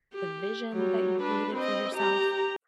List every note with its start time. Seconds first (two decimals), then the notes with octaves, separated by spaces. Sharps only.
0.14 G4
0.73 F#3 G3
1.21 D4 B4
1.54 C4 D#5
1.96 G4 A#5